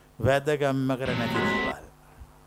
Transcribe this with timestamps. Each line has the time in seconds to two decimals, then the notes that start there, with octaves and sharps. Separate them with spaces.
1.06 E1 A2 C3 F#3 A#3
1.34 G#3 F#4 A#4 C6 B6